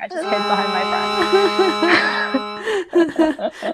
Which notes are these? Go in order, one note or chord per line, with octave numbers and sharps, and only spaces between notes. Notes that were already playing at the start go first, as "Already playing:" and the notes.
G#3 E6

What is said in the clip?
I just hid behind my friends.